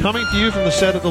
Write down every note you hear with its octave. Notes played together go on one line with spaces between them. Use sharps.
F6
D5